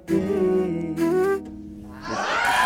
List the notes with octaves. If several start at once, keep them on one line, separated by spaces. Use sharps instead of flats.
E4
G4
F#4
E4
F#4
G4